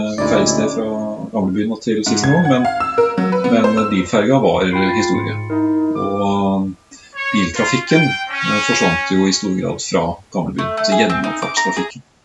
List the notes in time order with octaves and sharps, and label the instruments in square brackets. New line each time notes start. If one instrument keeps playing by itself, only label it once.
[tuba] D2 [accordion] A#2 G#3 E4 [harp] C#4 D#4 [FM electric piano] D5
[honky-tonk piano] G#2
G#6
F#5
F5
E6
A#4
F#3
B4
B3
C5
E6
[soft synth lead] F4 [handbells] G5 B5 C7
[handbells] B5 A6
[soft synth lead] G#2 [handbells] C6 C#7
[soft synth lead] D#4 [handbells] E4 A#4
[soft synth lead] D#4
D6
[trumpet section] C#5
F4
G5
C#4
[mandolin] A3
A3
G#4
C4
D#4
D6
A#5
G#4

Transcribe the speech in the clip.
fergested fra gamlebyen til Sissenjong, men, men bilferga var historie. Og biltrafikken forsvant jo i stor grad fra gamlebyen, altså gjennomfartstrafikken.